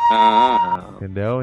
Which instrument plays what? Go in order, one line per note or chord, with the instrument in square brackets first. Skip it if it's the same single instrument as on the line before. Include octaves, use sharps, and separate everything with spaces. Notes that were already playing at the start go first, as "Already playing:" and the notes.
Already playing: [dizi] A#5